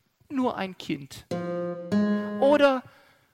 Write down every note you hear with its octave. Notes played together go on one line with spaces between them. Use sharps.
F3
G#3